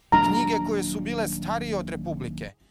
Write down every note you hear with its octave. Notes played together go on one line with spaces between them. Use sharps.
D#1 F#3 D4 A#5